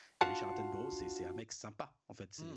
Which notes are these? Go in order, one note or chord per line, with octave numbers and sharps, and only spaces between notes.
D4 F4 F#4 F5 F#5 A5